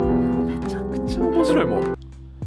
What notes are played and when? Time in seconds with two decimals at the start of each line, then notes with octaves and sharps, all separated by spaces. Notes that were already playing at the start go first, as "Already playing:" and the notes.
Already playing: F3 B3 F4 G4
0.09 E2
0.37 E2
0.64 G3
0.92 C4
1.21 C3 A4
1.39 C5
1.48 F3 B4
1.76 G4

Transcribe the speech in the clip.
うめちゃくちゃ面白いもう。